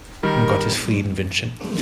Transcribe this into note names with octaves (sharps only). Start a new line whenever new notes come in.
D#3 G3 A#4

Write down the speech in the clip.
und Gottes Frieden wünschen.